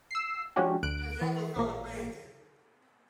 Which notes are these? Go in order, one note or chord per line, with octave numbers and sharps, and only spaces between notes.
E6 C7
F3 G#3 C#4 D4 F#4 G4
D2 F#6 D7
E3
A1 A#2 A#3